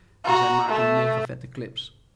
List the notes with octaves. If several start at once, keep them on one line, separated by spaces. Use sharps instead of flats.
F#4 A#5
A3